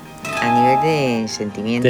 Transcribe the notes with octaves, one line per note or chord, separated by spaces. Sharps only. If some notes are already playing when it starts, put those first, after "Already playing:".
D#5 E5 G#5 A5